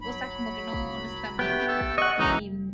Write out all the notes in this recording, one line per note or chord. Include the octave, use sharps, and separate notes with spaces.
F#3 B5
A3 B3 G4 G5
A4
D#5 F#5 C#6
E3 A#3 C#4 D#4 F#4 A#5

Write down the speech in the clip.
cosas como que no, no están bien. Y